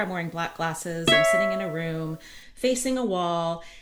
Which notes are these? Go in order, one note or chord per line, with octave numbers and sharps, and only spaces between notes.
C#5 E5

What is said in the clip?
I'm wearing black glasses. I'm sitting in a room facing a wall